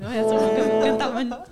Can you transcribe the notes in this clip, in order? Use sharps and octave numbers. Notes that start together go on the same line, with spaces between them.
E2 B2 A3